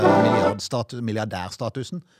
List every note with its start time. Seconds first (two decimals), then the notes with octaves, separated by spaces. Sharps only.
0.01 C3 E3 G3 D4 F#4
0.15 G4
0.30 A4
0.45 A4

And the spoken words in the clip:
milliardstatus, milliardærstatusen